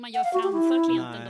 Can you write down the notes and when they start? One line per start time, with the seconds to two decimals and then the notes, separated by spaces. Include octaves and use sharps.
0.14 F#5
0.24 F5
0.34 F#4
0.43 G4
0.53 E4